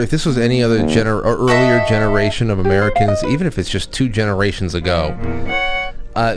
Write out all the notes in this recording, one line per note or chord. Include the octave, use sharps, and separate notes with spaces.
A#3
D#2
F#4 A4 D#5 E5
G4
C5
F5
D#5
B4
F3
E2 A#2
C#5 F#5